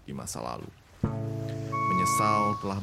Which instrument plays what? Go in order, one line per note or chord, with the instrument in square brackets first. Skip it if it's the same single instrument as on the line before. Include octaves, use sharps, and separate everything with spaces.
[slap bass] A2 C#3 A3
[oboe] C#6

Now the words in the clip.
di masa lalu. Menyesal telah